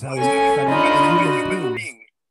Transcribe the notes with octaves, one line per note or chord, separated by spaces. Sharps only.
C#4 A4 G#5
D4 D#4 F4 D#5 B5
F#4